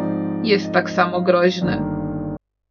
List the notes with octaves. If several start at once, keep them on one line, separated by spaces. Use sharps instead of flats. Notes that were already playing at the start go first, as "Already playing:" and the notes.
Already playing: G#2 F3 C4 D#4 D5
D#5
D#5
F5
G1 G2 D#3 A#3 D4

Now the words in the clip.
jest tak samo groźny.